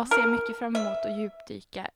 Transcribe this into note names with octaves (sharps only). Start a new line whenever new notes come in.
A#4
E5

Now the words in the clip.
Ja. ser mycket fram emot att djupdyka